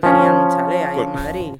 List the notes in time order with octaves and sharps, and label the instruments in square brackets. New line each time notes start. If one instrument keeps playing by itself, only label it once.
[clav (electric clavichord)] F3 C#4